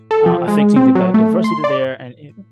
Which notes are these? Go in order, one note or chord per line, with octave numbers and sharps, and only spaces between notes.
A4
F3
G#3
C4
F#3
A3
C6
D5